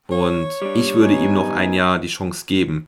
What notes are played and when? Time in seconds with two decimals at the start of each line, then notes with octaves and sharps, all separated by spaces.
0.12 C#5
0.62 G3 D4
1.02 B3 D#4 G#5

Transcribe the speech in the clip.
Und ich würde ihm noch ein Jahr die Chance geben.